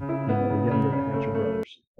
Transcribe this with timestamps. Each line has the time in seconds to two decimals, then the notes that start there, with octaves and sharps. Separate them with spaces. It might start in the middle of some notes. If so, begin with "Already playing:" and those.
Already playing: C#3
0.09 E4
0.29 B3
0.50 C#3
0.71 C#3
0.93 C#3
1.14 A3
1.35 A3